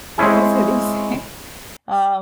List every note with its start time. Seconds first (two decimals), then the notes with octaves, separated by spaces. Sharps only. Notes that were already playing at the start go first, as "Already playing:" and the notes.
0.18 G#3 C4 C#4 E4 G#4